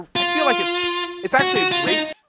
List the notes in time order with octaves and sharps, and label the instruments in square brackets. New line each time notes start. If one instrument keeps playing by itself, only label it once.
[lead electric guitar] F4
F#4
F#4
F4
D#4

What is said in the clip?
I feel like it's, it's actually a great